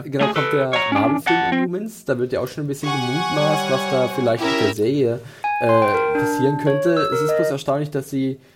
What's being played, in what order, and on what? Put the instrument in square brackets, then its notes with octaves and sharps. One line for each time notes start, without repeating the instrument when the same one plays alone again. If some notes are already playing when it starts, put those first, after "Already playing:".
[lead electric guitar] A3 G#4
A4 B4
C#5 A#5
C#4 D4
F#5 A5
C4
[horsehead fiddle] G4 [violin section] F#5 G#5 C#6
[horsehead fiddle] G3 C#5
[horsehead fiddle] C#4 E4 [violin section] G4 A#4 E5
[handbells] G#5
C6
G5
A#4
D4
C#5
E6
A#4
D#5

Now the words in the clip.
Genau, kommt der Marvel-Film Inhumans. Da wird ja auch schon ein bisschen gemutmaßt, was da vielleicht mit der Serie äh, passieren könnte. Es ist bloß erstaunlich, dass sie